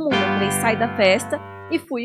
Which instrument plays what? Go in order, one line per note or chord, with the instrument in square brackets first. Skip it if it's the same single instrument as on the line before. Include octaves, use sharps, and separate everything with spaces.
[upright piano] G2 [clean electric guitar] B3 F4 G4